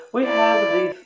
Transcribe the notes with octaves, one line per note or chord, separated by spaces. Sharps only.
E4 D5